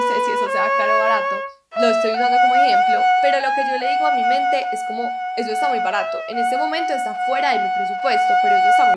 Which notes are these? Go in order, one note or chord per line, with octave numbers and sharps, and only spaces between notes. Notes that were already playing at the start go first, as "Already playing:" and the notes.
Already playing: B4
C#5
E5
F#5
F#5
G#5
F#5
F#5
F#5
E5
F#5
F#5
F#5
F#5